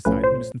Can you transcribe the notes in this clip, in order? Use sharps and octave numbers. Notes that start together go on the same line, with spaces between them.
B1 A2 F3 A3 C#4 B4
C5